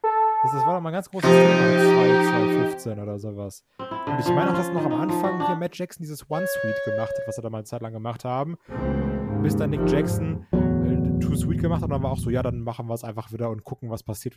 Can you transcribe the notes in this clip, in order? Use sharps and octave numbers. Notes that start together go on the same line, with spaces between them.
A4
C3 F3 D#4 G4
C4
E4
D3
F3
C#4
F4
D#3
D#4
F3
F#4
D4
C#5
C#2 B2 E3 G#3 A3 C4
D#2 G#2 C#3
G1 C3 D#3 F3
E2 G#2 C3
D1 E2 F#3